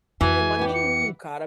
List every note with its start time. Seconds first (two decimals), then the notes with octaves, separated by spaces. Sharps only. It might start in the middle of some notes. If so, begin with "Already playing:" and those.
0.21 F2 E3 F#4 B4 G#5
0.59 B3 G4
0.74 C#7